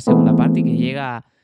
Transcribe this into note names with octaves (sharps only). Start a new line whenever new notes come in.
E3 G#3 A3 B3 C4